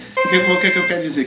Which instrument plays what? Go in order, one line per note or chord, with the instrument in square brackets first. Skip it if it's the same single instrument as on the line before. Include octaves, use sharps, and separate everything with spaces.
[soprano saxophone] C5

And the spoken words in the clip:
o que, o que, que eu quero dizer?